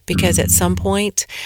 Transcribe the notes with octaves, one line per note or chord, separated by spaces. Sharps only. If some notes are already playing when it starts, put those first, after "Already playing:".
E2 G2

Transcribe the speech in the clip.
because at some point